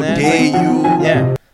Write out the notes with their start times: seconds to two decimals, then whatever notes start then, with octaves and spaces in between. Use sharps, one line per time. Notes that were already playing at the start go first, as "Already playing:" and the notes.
Already playing: C#3
0.08 G#3
0.23 D#4 F#5
0.39 C4
0.53 F3 F#5
0.69 C4
0.84 F3 G#5
0.99 F4
1.05 D#5
1.14 C3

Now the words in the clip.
Dare like- you? Yeah.